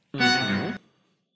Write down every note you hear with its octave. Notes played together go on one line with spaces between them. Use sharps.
B3 F#4 F#5
C3
G2